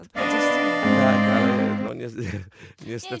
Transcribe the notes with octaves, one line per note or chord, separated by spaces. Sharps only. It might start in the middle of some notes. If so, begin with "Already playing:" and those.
B3 D4 D5 D#5 F5
G#2 C4